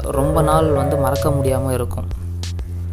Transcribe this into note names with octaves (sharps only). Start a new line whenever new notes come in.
E2 A4 C#5
B4 D5
D3 A4 C#5
C#5 E5
G2 B4 D5
A4 C#5
E3 D5 F#5
C#5 E5
C#2
B2
G2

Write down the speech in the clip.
ரொம்ப நாள் வந்து மறக்க முடியாமல் இருக்கும்.